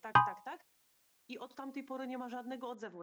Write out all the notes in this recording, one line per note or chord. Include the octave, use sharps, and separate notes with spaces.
G#5 B5 C6 D#6 G6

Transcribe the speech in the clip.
tak, tak, tak i od tamtej pory nie ma żadnego odzewu